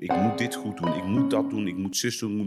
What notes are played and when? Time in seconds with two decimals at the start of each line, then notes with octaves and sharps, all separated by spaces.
0.11 C4 G#4 D5 F#5
0.83 D#5 B5
1.17 C#4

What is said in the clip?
Ik moet dit goed doen, ik moet dat doen, ik moet zus doen, ik moet